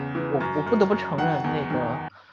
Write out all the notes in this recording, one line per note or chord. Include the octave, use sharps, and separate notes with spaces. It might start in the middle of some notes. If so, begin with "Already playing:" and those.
Already playing: E2 C#3
E3
F#2
F#2
F#2
D#3 F#5
E2
D#3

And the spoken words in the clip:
我我不得不承认，那个